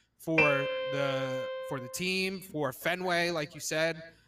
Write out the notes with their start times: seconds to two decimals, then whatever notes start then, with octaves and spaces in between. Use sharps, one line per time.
0.38 C5 D7 E7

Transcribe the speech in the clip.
for the for the team, for Fenway, like you said.